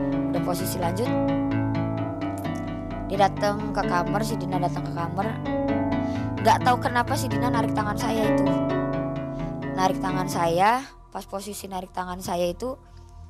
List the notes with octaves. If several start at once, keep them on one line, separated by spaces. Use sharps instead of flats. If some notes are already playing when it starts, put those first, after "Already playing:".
Already playing: F#2 C#3 D4
E3
E3
A2
A2
E3 C#4
E3
A2
E3
G2
G2
E3 B3
E3
G2
D3
F#2
F#2
D3 A3
D3
F#2
D3
G2
G2
D3 B3
D3 C#4
G2 A3
E3 B3
A2
A2
E3
E3
A2
C#3
E3
F#2
F#2 B3
C#4
C#3 D4
E3 E4
C#3 F#4
E3
E2
E2
C#3
E3
D3 D4
G2